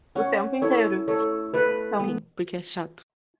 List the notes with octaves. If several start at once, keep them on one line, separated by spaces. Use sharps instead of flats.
C#4 C#5 F#5
E4 A4 C#5
A3 A4 C#5
A3 B4
B3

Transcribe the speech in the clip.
O tempo inteiro. Então, Sim, porque é chato.